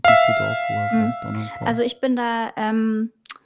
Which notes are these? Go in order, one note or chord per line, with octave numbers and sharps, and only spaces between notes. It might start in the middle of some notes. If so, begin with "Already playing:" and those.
E5 F5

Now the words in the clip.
gehst du da vor? Hm. Vielleicht mhm. Also ich bin da, ähm,